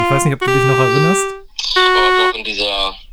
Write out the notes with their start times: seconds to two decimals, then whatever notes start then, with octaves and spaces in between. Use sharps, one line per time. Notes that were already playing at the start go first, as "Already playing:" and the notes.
Already playing: F4
0.42 F#4
0.48 G4
1.77 F#4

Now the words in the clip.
Ich weiß nicht, ob du dich noch erinnerst. Oh, doch, in dieser,